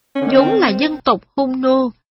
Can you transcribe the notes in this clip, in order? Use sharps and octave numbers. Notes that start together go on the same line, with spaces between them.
C#4
D3
D#3
C4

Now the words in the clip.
vốn là dân tộc hung nô,